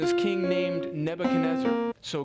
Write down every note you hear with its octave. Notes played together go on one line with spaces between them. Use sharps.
F4
C#4
C4
A#3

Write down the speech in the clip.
this king named Nebuchadnezzar. So,